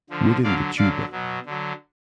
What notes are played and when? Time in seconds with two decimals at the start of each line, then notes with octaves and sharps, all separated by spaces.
0.10 D3 F3
0.43 D3 F#3 D5 F5
0.77 D3 F#3 D5 F5
1.12 B2 F#3
1.46 D3 F#3